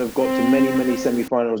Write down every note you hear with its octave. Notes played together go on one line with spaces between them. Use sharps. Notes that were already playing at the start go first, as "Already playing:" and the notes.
C4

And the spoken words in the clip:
have got to many, many semi finals